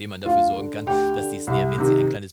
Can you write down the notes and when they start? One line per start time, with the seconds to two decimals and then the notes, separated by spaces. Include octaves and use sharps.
0.24 D2 F4
0.56 D3
0.86 D2 G4
1.17 D3
1.47 C2
1.78 C3 D#3